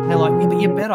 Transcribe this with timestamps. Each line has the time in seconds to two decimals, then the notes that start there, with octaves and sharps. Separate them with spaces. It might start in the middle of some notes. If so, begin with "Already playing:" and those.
Already playing: C3 G#4 A#4
0.13 G#4
0.28 F3
0.66 C#4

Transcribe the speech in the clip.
And they're like, yeah, but you're better.